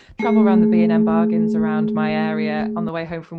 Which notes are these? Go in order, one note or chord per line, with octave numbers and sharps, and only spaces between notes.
A3 G#4